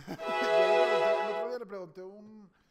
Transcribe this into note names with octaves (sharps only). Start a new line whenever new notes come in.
F#4 G#4 B4 E5